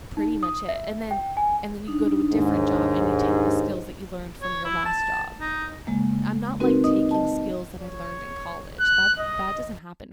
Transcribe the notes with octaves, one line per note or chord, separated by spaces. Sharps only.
D#4
D#6
E5
G5
G#5
D4 D#4
D#2 G#2
C#5
E4
A5
D#4
C#3 G#3 A#3
C4 D#4 F#4 A#4 B4
D#4 D#5 D#6
D#5 A5
C#5
F#6
D#5